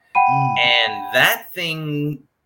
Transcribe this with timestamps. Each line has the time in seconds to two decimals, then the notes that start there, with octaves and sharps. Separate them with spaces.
0.15 F#5 G5 B5 D#7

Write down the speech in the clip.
Mm. And that thing